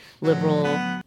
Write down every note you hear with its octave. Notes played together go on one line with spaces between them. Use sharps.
A2 D3 F3 F#3
F#3 B3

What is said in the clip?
liberal,